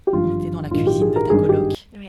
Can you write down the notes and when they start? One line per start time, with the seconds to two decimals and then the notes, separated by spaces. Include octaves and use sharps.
0.07 G4
0.13 G#1 G2 F3 F4
0.71 A#1 G#2 D#3 F4
0.87 G4
1.01 G#4
1.16 A#4
1.30 G#1 G2 D#3 G#4
1.49 G4